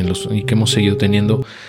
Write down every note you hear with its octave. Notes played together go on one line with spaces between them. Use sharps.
G4
C3
G#4
C3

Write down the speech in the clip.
y que hemos seguido teniendo